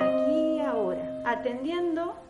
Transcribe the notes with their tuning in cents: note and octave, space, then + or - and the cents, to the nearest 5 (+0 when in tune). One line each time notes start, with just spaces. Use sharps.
C4 +0 D#5 +0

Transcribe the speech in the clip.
aquí y ahora, atendiendo